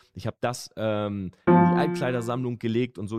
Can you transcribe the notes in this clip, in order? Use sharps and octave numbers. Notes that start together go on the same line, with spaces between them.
F3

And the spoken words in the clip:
Ich habe das ähm, in die Altkleidersammlung gelegt und so.